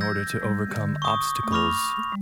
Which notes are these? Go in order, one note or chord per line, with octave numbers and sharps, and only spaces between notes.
E6 G6 G#6 A#6
C#6 D#6
B5 C#6 D6 F6 A#6 F7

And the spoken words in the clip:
order to overcome obstacles,